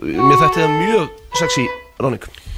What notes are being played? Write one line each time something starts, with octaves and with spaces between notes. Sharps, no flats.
F#4
A4
B4